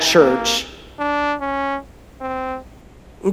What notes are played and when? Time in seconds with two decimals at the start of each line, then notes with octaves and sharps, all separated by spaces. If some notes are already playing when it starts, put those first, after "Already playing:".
0.19 A#3
0.99 D4
1.41 C#4
2.21 C4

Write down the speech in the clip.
church. I'm